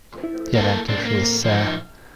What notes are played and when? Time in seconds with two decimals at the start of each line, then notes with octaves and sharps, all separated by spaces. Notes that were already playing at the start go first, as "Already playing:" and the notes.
0.24 E4
0.55 A#3 A4
0.88 A2 C4 D4
1.05 A#3
1.45 F3 D#4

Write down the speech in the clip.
jelentős része